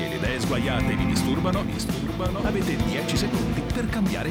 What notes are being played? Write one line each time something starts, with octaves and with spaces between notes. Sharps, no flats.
F#2 C3
B2 D3 F3 A#3 B3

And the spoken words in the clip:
e le idee sguaiate vi disturbano, disturbano, avete 10 secondi per cambiare